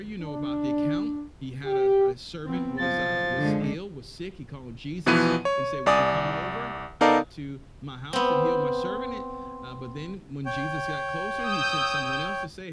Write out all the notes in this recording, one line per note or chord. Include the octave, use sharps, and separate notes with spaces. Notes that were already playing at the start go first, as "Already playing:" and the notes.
D4
G4
F3 B3 C4
F#1 F3 A6
D3 G#3
B2 E3 F3 B3 B4 D#7
C#5
C2 D5 G#5 D#6
B3 D#4 A4 A#4 D5 F5
B3 C4
C#5 G5
D#6 E6 G6